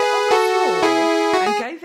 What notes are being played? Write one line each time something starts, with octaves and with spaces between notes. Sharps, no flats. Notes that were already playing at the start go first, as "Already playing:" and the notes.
Already playing: G#4 B4
F#4 A4
E4 G#4
F#4
G#4